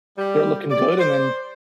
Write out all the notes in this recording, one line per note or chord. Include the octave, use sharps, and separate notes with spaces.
G3
D5
C5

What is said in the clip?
they're looking good and then